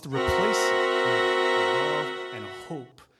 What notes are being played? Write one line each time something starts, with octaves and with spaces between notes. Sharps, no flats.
C4 F#4 A#4 E5 F#5 A#5